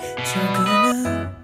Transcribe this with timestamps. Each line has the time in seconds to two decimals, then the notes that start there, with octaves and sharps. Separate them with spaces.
0.18 B2
0.34 G3
0.54 E6
0.67 B4 D#5 D#6